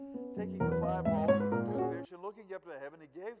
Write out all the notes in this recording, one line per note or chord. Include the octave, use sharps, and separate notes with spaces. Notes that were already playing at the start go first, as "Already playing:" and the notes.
Already playing: C#4
B3
F#2
E2 A#4
B4
B3 D#5
G#2 E5
D#5
G#2 C#5
B4
A#2 A#4
G#4
C#4 F#4
G#4